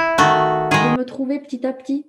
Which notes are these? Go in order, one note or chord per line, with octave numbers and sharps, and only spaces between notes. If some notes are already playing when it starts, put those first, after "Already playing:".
Already playing: E4
D#3 A3 F#4
D#3 G#3 G#4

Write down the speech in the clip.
de me trouver petit à petit.